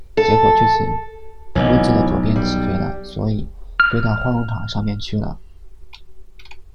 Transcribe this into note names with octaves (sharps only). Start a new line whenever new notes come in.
A4
B1 B2 E3 C#4
G3
F6